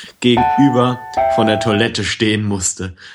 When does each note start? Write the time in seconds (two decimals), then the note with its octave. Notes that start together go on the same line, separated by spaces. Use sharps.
0.37 F#5 A5
1.17 E5 G5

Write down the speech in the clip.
gegenüber von der Toilette stehen musste.